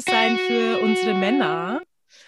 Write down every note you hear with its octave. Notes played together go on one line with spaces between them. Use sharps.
F#4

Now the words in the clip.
sein für unsere Männer.